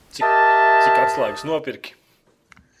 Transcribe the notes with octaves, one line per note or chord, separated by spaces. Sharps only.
G4 A#4 D#5 E5 A5